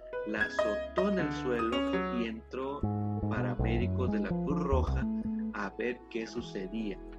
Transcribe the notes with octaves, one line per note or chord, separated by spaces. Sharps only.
B4
G#6
D#5
D#5
D3
D#6
C#4
F#3
G#2
G#2
B2
B1
F#2
G#3
F3
F3
D#2
C2
A3
A3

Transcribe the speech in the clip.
La azotó en el suelo y entró paramédicos de la Cruz Roja a ver qué sucedía.